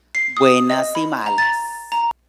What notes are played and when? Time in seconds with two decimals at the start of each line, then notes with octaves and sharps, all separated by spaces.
0.15 C7
0.37 D#6
0.70 D#5
0.95 B5
1.26 A#5
1.38 A6
1.92 A#5